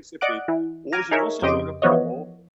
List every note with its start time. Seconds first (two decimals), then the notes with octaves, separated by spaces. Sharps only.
0.21 D5 D#5 F#5 D6 F#6 D7
0.48 E3
0.93 A#5 D6 F6 G#6 D#7
1.11 D#4 G#4 A#4 C#5 E5
1.42 F2 C#3 G4 D#5 C6 D7
1.82 E3 F3 B3 F#4 C#5 D#5